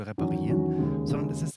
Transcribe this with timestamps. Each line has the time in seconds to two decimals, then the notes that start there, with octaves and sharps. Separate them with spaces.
0.18 E2 D#3 F#3 C#4 F#4
0.49 E2 D#3 F#3 C#4 F#4
0.78 D#2 C#3 G#3
1.08 D#2 C#3 G#3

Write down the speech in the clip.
reparieren, sondern es ist